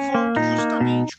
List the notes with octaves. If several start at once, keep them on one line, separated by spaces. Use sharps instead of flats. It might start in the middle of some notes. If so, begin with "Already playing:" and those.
Already playing: C#4
A#3
A#2 D#4
A#3
B2